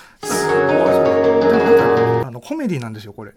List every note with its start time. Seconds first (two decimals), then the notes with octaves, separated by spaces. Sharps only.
0.23 G#4
0.31 F#2 A#4
0.49 F#3 C#5
0.69 D#4
0.86 F#2
1.05 A#3 C#5
1.24 A#3
1.41 F#2 G#4
1.53 F#4
1.60 A#3
1.66 G#4
1.79 A#2
1.97 A#3